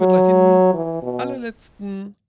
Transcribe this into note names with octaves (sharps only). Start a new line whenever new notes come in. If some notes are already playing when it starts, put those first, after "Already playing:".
Already playing: F#3
E3
B2